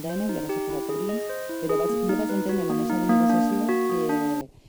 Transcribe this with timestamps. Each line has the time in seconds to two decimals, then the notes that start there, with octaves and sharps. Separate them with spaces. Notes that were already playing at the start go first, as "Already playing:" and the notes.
0.09 C5
0.29 D#4
0.49 G4
0.70 E4
0.89 G#4
1.09 D#5
1.29 C5
1.50 E4
1.70 G#4
1.89 A#3
2.09 D#4
2.29 B4
2.49 F#4
2.70 A#3
2.90 D#4
3.09 A#3
3.29 D4
3.49 A#3
3.69 F#4
3.89 A#3
4.09 D4